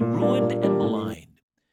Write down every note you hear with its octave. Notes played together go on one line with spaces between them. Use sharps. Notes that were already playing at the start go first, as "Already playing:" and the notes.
A#2
G3 A#3 D4
A#2
G3 A#3 D4
A2